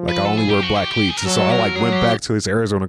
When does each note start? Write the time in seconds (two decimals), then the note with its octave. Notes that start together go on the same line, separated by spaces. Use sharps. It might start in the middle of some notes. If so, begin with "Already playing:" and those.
Already playing: F3
0.09 B4
0.25 A4
0.37 G#4
0.50 G4
0.63 F#4
0.75 G4
0.91 G4
1.09 G#4
1.17 A#4
1.25 F#3 A4
1.50 A#4
1.76 F#3 G#4
1.92 G4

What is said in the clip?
Like I only wear black cleats." And so I like went back to his Arizona